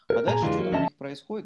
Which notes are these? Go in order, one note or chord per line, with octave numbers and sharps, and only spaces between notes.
A#4
A#2 G#4 G#5 A#5
F2 D3 E3 G3 G#3 F4
F#3 A#3
D#2 F3 C#4 D#5 E5 A5